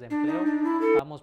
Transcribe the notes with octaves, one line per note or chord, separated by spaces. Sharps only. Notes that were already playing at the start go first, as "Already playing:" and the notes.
D4
D#4
D4
E4
A4